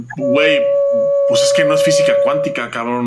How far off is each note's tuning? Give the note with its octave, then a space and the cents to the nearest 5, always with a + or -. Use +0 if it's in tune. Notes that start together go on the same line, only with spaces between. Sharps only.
C#5 +25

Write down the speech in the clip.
güey, pues es que no es física cuántica, cabrón.